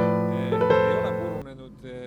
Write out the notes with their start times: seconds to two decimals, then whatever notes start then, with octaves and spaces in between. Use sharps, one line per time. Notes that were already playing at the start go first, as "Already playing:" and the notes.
Already playing: A2 F3 B4 D5
0.52 A4
0.61 B4
0.70 A4 C5